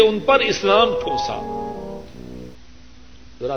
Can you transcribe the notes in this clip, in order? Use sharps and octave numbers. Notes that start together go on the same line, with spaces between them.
D2 B3
B4
C3 B4 G#5
C#3 G3 A#3 G#4 G#5
E3 G3 A#3
B1